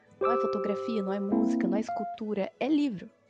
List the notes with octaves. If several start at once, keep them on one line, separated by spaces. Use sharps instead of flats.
G4 C5 D6 E6
A#3 C4 E4
F5